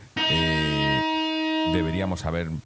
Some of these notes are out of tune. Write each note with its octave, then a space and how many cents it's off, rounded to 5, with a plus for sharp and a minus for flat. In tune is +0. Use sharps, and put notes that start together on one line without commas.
D#4 +30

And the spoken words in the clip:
eh, deberíamos haber